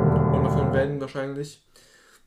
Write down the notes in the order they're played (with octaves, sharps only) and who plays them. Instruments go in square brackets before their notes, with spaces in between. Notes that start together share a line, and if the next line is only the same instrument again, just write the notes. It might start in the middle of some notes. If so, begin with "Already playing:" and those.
Already playing: [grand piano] E1 D#2 D3 G3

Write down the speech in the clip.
Und davon werden wahrscheinlich